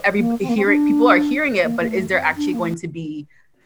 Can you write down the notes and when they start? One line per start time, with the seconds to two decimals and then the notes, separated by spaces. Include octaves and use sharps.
0.17 A#3
0.42 C4
0.49 A#3
0.56 C4
0.65 D4
1.63 A#3
1.79 A#3
1.87 A3
2.11 C4
2.36 D4
2.53 A#3
2.59 A3